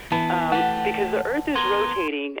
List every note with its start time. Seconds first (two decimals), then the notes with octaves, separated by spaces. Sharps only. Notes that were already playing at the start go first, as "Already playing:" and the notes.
0.12 E3 B3 A5
0.52 A3 G4 F#5
1.56 B3 A#4 C6 G#6 G7